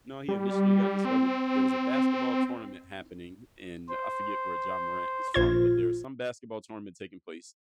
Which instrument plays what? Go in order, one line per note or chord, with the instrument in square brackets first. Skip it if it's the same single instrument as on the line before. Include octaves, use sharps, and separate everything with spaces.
[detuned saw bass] G3
C4
[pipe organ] C5
[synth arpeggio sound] A#1 C5 G#6 [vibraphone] F4